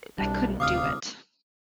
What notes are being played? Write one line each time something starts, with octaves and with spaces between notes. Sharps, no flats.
B1 G3 D4
D#1 D2 C3 F5 D6 D#6 F6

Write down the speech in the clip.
I couldn't do it.